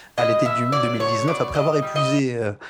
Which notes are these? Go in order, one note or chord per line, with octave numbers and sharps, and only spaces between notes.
B2 D#5
B2 E5
F#3 D5
A3 C#5
B2 D5
A#2 D#5
G3
D#5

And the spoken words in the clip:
à l'été 2019, après avoir épuisé euh,